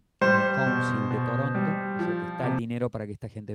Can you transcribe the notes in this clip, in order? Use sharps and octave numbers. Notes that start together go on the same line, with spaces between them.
G3 C5
B2
B2
G3
F3
C3